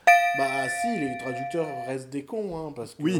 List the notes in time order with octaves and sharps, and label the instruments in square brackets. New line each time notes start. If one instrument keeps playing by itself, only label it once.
[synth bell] F5 A6 D7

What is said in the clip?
Bah si, les traducteurs restent des cons, hein, parce que Oui.